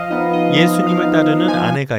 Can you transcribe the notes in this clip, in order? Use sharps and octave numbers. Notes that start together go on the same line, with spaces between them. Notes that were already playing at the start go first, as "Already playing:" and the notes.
Already playing: F3 D#5 F5
B3 D#4 D#5
D#5
F3 D#5
F5
B3 D#4
F3 G#5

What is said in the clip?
예수님을 따르는 아내가